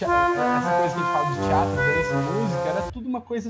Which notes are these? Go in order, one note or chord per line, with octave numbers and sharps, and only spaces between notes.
F4
B3
F3
F4
G2
B4
C#3
C#3
F3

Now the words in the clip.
essa coisa que a gente fala de teatro, dança e música, era tudo uma coisa